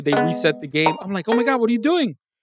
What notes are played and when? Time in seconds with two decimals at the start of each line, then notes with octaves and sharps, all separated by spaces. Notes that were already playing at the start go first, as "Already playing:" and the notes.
0.13 G#3 B3
0.86 A#5
1.32 A#4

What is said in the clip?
They reset the game. I'm like, oh my god, what are you doing?